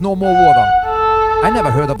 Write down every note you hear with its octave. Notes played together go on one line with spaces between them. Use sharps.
F#5
A4